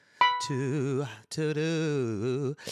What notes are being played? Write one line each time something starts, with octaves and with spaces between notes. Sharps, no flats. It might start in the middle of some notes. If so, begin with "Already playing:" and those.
B5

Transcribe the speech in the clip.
To, To-Do.